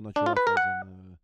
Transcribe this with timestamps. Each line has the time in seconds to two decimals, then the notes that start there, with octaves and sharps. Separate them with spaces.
0.16 D4
0.26 F4
0.37 B4
0.47 A#4
0.57 F#5